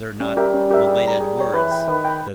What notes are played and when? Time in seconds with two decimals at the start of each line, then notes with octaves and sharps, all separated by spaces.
0.19 G3 C#4
0.37 G4 A#4 E5
0.54 C#4
0.70 G4 A#4 E5
0.87 G#4
1.04 C#5 G5 A#5
1.20 G3 G#4
1.37 C#5 G5 A#5
1.54 E3 B4
1.71 G5 B5
1.88 D#3 B4
2.05 G5 B5